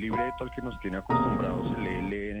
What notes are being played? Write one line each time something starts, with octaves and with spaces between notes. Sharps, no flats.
F5 B5
E1 C3 A#3 A#4 A#5 D#6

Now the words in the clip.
libreto al que nos tiene acostumbrados el ELN